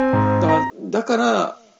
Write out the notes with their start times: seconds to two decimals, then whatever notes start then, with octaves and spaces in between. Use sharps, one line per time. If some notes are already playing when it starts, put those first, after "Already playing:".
Already playing: C4 G#5
0.13 G#2
0.49 A#5